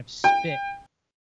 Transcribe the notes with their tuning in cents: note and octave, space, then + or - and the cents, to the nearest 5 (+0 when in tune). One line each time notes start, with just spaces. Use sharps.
G5 +30